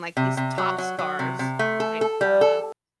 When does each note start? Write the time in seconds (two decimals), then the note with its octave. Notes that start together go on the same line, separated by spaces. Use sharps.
0.17 C3
0.37 C3
0.58 F#3
0.78 F#3
0.99 F#3
1.19 C3
1.39 C3
1.59 A3
1.80 A4
2.01 A4
2.21 G3
2.41 A4